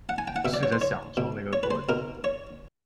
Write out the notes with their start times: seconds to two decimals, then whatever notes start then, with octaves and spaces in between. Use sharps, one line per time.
0.09 F#5
0.18 G#5
0.28 G5
0.36 F#5
0.45 B2 E5
0.54 D5
0.63 C#5
0.72 C5
0.81 C#5
1.17 B2
1.53 C#5
1.63 B4
1.71 C5
1.89 B2 A#4
2.24 C#5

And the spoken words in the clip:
试着享受那个过程，